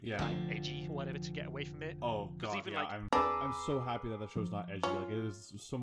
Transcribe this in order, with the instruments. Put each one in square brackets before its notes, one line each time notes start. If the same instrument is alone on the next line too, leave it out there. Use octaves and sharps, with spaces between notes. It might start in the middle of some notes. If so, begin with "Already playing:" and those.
[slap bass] F1 D3 F3
[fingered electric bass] E2 C4 [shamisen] D4 [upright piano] G#4 B4 [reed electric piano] A#5 D6 E6
[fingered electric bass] F3
[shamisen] C#4 [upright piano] F4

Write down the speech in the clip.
be yeah. like edgy or whatever to get away from it. Oh god, even yeah, like I'm I'm so happy that the show's not edgy. Like it is some